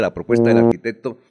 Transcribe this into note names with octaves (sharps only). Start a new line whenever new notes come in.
A#2